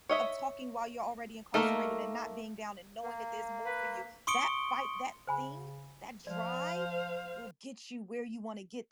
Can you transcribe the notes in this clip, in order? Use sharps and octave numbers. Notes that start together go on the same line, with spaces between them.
C#5 D#5 E5
A3 A#3 D#4 A4 A#4
A#3
B4
C6 C#6 D#6 C#7 D7 G7
C#3 C5 G#5 B5
F3 C5 D5 F5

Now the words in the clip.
of talking while you're already incarcerated and not being down and knowing that there's more for you, that fight, that thing, that drive will get you where you want to get.